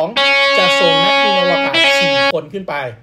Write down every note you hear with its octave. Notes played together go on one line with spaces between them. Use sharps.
C#4
E4
C#4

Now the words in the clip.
2จะส่งนักบินอวกาศ 4 คนขึ้นไป